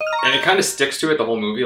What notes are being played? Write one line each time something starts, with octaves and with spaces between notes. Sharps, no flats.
D#5
F6
A#5
C#6
G6